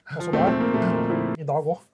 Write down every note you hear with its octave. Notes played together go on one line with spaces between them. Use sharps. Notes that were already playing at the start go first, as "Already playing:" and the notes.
F3
A3 C4
A#2
A3 C4
A#2 A#3
A#2 A3
F3 A#3
F3 C4 E4